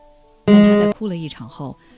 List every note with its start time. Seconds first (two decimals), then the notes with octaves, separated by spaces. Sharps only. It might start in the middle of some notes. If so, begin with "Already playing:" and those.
0.48 G#3